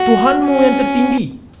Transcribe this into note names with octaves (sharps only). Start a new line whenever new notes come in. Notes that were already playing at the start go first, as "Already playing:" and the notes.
Already playing: F#4
C#4